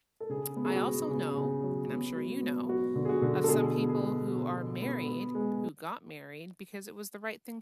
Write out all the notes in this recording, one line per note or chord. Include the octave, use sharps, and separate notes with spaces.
A4
C#3 G#4
B3
G#4
F#4
B3
C#3
C#3
F#3
B3
F#3
B3
F#3 F#4
D3
G#4
F#4
D3
A4
B2 G#4
B3
G#4
B2
B2
B2
B3
B3
G#3